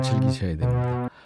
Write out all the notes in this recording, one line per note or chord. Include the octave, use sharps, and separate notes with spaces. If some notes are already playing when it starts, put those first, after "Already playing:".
Already playing: C3
B2